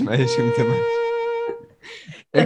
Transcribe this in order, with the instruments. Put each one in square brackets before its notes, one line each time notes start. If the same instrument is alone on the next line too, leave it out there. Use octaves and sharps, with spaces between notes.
[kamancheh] A#4